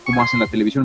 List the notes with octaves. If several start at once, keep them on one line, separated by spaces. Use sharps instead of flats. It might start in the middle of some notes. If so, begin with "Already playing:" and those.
C#6
G#5
C6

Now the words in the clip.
cómo hacen la televisión.